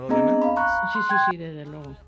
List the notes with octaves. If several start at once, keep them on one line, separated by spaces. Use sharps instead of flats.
B3 C4 D4 G#4 D#5 A#5
F5 B5
A#5 C#6 F#6
C6 F#6
G5 C6 G#6